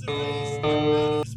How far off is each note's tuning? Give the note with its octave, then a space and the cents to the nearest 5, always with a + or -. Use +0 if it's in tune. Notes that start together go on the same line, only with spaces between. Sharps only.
D3 -35
D3 +40